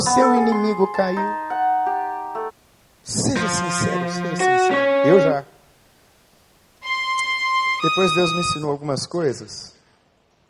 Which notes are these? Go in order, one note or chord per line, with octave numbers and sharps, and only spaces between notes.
B3
A4
G#4
C6
A5
D#4
F#5
G4
A3
F3
F#4
C#4 C#5
C6
D#6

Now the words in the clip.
seu inimigo caiu? Seja sincero, seja sincero. Eu já. Depois Deus me ensinou algumas coisas,